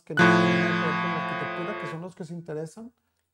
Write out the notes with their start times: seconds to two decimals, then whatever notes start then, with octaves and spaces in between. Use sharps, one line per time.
0.17 A2 F3 F#6